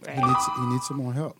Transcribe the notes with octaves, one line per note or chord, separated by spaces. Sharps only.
G5
D6
D#6
B5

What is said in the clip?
Right. He needs he needs some more help.